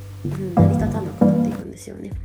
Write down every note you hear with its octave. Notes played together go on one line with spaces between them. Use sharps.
G1
G2 E3 G3 A#3
G1
G2 E3 G3 A#3